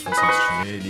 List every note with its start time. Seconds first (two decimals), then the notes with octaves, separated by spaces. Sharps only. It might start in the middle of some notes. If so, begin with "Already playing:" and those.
0.06 G#5
0.12 B4
0.17 D#5
0.23 C#6
0.29 B4